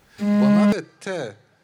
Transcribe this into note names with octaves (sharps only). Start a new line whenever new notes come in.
G#3